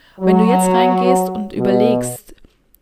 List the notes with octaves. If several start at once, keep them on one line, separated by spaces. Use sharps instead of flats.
F#3
B2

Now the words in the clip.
Wenn du jetzt reingehst und überlegst,